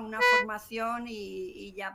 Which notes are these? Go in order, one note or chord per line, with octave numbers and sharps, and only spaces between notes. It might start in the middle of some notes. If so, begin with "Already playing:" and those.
B4